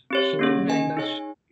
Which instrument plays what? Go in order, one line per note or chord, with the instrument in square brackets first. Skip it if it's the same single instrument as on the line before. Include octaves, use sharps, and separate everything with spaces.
[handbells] C4 G4 C#5
A#3 C#4 G#4
G#4 D#5 G#5
D#4 G#4 C#5 G#5